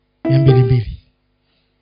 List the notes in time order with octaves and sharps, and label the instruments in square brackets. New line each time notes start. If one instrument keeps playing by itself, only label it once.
[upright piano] E4
G4